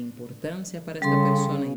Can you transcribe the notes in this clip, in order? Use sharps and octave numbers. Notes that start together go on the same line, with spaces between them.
C#3 G3 A4 C6